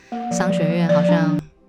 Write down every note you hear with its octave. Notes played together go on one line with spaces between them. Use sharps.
A#3
F3
F3
A#3
F3 D5
D4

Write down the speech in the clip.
商学院好像